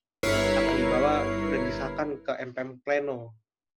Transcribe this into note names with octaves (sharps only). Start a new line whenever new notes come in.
G1 E4 A#4 B4 C#5 C7